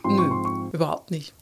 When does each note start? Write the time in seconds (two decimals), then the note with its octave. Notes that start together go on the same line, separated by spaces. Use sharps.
0.04 G#2 F3 C4 C6
0.18 C#6
0.31 C6
0.45 C#6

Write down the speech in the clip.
Nö, überhaupt nicht.